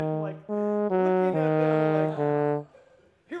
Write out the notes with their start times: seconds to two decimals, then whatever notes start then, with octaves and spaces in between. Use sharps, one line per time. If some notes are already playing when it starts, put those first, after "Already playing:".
Already playing: D#3
0.49 G#3
0.91 F#3
1.34 D#3
2.18 D3